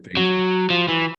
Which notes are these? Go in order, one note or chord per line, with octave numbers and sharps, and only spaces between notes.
F#3
F3
E3